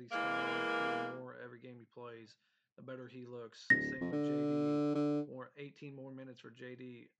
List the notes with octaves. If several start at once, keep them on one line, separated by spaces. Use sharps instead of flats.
E3 G#3 A#3
D1 A#6
F2
D3
D3